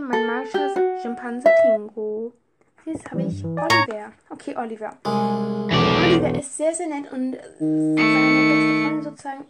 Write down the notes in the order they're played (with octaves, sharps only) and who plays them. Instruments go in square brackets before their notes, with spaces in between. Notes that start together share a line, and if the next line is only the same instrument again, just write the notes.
[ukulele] A4
G4
F#4
E5
[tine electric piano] E3 F3 G3
G2
E3
D5 G#5
[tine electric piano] A2 [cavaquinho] C#5 A#5
[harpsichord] C2 G#3 [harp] G#4
[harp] E1 B1 [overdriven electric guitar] E3 D5
[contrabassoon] D#3
[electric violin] A3 C#7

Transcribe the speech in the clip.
mein magischer Schimpanse Tingo. Jetzt habe ich Oliver. Okay, Oliver. Oliver ist sehr, sehr nett und seine beste Freundin sozusagen